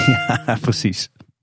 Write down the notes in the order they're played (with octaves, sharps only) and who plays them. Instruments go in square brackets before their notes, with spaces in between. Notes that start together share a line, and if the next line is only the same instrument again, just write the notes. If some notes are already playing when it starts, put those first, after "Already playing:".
Already playing: [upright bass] D#3 [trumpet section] F5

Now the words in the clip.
ja, precies.